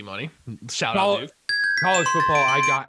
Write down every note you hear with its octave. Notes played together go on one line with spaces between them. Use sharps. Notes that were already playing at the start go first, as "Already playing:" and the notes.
G#6
G6
B6
E7
C6
A6
D7
C6
D7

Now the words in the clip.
money. Shout Col- out Duke. college football, I got